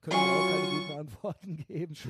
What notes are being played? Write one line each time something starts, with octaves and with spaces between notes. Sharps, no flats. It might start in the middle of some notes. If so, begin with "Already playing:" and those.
F#3 C#4 F4 G#5 C#6